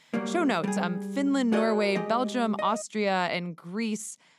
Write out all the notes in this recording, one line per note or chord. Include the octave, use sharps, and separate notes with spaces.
F#3 G3 A#3
G3 G#4
F#4 G#4 A#4 D5 D#5
G#3 G4 D#5
D#5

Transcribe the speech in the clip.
show notes. Um, Finland, Norway, Belgium, Austria, and Greece.